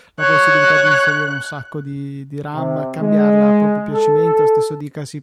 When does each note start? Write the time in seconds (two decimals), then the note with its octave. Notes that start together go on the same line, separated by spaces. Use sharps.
0.20 C#5 F#6
2.53 C3
3.00 G#3
3.91 A4